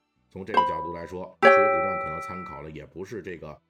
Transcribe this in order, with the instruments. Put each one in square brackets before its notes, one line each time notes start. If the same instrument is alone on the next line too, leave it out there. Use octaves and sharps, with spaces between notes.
[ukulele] C5 B5
[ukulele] G4 C#5 G5 [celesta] E6 B6 D7